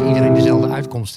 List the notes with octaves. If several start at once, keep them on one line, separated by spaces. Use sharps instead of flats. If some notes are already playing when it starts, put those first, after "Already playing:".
Already playing: C3 G#3
E3